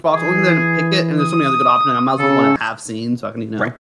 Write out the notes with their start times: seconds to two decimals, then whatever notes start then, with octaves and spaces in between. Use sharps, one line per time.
0.13 E3 G#4
1.19 D#6
2.19 C#3 A4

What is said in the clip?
Fox only because I didn't pick it, and there's so many other good options. I might as well pick one I have seen, so I can you know Right.